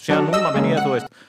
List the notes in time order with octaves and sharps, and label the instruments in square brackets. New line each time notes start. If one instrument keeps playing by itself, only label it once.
[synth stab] F#3 D4 F#4 A4
D#5 E6
C#3 G#3 A#3
F#5